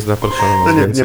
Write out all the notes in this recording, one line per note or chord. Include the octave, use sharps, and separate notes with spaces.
C6
C5
A#5